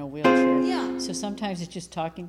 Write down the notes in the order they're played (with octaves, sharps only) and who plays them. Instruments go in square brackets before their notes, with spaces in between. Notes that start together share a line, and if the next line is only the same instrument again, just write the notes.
[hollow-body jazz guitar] C4 F4 G#4 C5